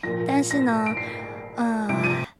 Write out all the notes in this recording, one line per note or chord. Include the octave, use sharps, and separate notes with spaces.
A#2 F3 A#6
A#6
D7
C7
C3 F3 D7
D#7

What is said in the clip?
但是呢，呃，